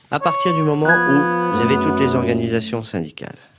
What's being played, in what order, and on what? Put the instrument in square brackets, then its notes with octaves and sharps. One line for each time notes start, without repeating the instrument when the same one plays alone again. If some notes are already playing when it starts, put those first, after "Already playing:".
[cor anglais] C#5
[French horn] F3 [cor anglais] B3 [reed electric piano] F#6 G#6
[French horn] F#2 [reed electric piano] A3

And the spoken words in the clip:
À partir du moment où vous avez toutes les organisations syndicales,